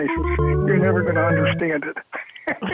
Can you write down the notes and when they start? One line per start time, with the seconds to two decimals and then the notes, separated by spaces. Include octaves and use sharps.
0.08 E4
0.16 D2
0.24 F4
0.39 D3 F4
0.54 F#4
0.62 G3
0.69 G#4
0.84 G#2 A4
1.00 B4
1.07 G#2
1.15 C5
1.30 E3 C#5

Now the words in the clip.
He says, you're never going to understand it.